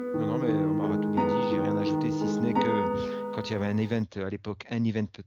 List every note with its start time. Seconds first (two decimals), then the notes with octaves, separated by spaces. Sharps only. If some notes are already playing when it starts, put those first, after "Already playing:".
Already playing: B3
0.14 D#3
0.48 D#3
0.82 G#3
1.17 B3 A#5
1.51 D#3
1.86 D#3
2.21 G#3
2.55 B3 A#5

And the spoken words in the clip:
Non, non, mais Omar a tout bien dit. J'ai rien ajouté, si ce n'est que quand il y avait un event à l'époque, un event